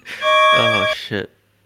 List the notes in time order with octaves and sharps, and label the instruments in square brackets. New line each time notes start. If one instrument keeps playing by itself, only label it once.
[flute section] D#5 C#6 [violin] D6 G#6